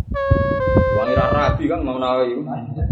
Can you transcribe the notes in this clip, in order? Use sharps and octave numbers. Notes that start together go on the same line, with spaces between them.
C#5
C5
D5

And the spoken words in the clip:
Wangi rabi kan Imam Nawawi.